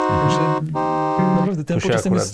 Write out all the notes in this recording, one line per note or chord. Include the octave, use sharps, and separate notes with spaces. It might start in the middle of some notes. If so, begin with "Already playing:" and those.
Already playing: D#4 F#4 C5
D#3
D3
D#3
D#4 G4 C5
D3 F#3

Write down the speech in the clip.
Mhm. Także naprawdę ten Tu się akurat jest...